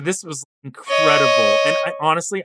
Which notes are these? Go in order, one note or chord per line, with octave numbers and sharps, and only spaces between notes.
C#5 D#5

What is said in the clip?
this was incredible. And I honestly,